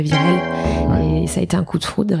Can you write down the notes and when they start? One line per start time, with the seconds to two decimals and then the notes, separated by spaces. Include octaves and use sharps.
0.12 E2 C#4 G5 C6
0.64 D2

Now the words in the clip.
vie réelle. Ouais. Et ça a été un coup de foudre.